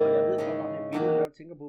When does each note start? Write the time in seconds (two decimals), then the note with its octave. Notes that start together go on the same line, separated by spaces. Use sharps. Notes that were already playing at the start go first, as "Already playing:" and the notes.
Already playing: G#2 D#3 A#3 E4 G#4
0.38 C#3 G#3 C#4
0.93 E2 D#3 F#3 A#3